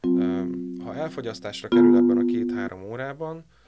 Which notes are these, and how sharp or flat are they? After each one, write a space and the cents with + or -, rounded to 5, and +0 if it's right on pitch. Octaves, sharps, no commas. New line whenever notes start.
F#3 +0 C4 +0 F4 +20
B3 +0 F4 +0